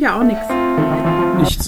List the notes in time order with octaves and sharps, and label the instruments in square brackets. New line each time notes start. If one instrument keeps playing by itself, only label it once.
[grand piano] A3
C4 F4
[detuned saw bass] D#3 [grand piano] A3
[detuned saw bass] D#3
[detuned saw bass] E3 [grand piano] C4 F4
[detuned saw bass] F3
F#3